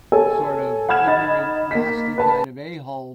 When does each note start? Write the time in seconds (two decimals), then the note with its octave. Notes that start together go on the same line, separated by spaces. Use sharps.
0.12 A4 C#5 G#5
0.89 F#5 B5 F6 G#6 E7
1.07 D#4 B5 A6
1.71 A#3 B6
2.18 B4 A5